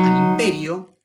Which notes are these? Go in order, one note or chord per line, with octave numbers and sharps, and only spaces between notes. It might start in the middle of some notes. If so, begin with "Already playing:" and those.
Already playing: F#3 D#4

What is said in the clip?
al imperio,